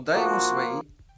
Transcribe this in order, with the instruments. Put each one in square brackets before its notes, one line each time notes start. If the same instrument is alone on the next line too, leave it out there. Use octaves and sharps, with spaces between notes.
[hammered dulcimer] F3 A#3 [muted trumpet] F#4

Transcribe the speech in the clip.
дай ему свои.